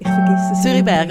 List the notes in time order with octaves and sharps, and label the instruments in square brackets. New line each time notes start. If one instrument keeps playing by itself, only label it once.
[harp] F#3 A3 C#5 G5 E6 G6